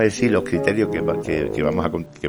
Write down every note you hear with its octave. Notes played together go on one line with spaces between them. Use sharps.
B3 G4
C#4 G#4 D#5
G#2 C3 E3 G#4
G#1
A#3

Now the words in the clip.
decir, los criterios que, que, vamos a, que